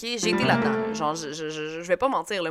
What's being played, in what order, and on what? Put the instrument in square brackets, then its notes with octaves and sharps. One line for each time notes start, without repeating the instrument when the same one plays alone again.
[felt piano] F3
G3
C3
A#3
A3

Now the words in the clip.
J'ai été là-dedans, là. Genre, je, je, je, vais pas mentir, là.